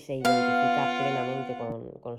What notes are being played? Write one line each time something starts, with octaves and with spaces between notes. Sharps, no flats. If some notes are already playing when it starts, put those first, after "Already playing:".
B3 F4 F5 F#5